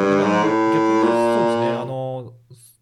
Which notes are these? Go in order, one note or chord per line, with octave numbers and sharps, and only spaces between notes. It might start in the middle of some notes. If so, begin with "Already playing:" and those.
Already playing: G2
G#2
A2
A#2